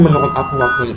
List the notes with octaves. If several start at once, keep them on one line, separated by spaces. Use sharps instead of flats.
D#6
F#6